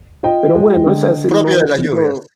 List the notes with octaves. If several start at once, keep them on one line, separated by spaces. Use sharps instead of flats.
F4 D#5 G5
G#3
D3